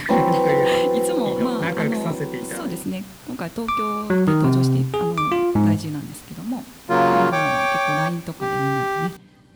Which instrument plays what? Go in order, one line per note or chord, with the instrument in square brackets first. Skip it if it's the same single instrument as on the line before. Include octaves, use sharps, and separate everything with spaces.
[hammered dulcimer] E3 F#3 C4
[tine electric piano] D6
F#3
D#3
C3
G#4
D6
F4
G#2
[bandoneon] C#3 F#3 A#3 F4
C#5 G5 D6
G4